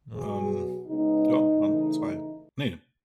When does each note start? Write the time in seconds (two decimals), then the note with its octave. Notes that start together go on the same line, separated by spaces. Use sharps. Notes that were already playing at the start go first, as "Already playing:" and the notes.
0.14 B2 F#3 B3 G#4
0.87 C#3 G#3 B3 D#4
1.61 C#3 E3 A3